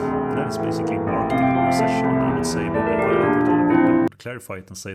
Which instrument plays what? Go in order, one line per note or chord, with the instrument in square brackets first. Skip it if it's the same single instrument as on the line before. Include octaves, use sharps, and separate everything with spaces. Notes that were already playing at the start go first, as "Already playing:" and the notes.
Already playing: [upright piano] E1 D2 C3
E1
A2
E3
A#3
A1
[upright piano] C3 [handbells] F5
[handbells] G5
[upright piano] F3 [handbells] F5
[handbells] E5
[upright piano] A3 [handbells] E5
[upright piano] C2
E2
E3
[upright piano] A3 [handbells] D5
[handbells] A#4
[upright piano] E1 [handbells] G4
[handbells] F4
[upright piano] A#2 [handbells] D4
[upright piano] F3 [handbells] D4
[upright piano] C4 [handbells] E4